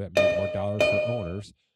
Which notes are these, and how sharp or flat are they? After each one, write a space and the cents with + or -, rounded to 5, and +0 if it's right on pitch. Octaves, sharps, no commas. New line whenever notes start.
D#5 -35
D#5 -30